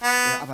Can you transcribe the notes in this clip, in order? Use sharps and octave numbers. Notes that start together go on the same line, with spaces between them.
B3